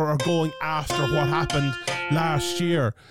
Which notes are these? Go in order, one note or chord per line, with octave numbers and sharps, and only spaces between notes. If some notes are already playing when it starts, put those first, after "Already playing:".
C5
F4
F4
F3